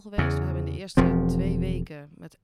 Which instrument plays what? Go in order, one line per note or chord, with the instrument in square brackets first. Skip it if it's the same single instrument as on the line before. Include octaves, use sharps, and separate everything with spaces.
[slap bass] E2 C#3
E1 F3 C4